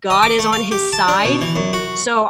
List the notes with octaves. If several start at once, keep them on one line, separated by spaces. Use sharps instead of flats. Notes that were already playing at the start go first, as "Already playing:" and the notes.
D#5
D6
A3
F5
G4
A5
D4
B2
E3
F#2
F#4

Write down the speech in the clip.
God is on his side, so